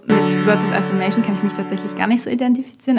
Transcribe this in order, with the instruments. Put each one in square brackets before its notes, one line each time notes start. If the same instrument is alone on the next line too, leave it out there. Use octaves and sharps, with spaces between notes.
[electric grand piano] D3 F#3 A4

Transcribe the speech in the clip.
mit Words of Affirmation kann ich mich tatsächlich gar nicht so identifizieren.